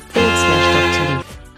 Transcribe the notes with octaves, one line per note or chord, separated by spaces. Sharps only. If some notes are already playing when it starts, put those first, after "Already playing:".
F2 F4 C5 G#5